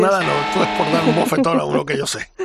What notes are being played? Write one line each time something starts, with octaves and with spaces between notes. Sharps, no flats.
G#2 A4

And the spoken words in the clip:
por nada, no, tú es por dar un bofetón a uno que yo sé.